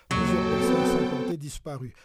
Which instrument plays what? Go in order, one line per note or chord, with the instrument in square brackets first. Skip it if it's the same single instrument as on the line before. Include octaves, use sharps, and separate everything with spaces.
[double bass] D#2 [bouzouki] F#3 [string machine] A4 G5
[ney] B3 [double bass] C4